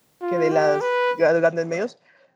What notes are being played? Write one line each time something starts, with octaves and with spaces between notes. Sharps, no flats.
F4
G4
B4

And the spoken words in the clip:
que de las grandes medios.